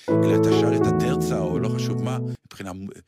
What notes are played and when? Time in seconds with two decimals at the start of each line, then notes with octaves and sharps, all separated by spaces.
0.08 A2 E3 A3 B4
0.33 A4
0.52 F#4
0.56 G#4
0.81 E2 D#3 A3 F#4
1.54 B2 A3